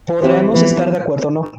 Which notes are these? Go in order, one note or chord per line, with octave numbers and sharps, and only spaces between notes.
E3 C4 G4 C5
E3 F3 B3 F4 B4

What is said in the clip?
Podremos estar de acuerdo o no.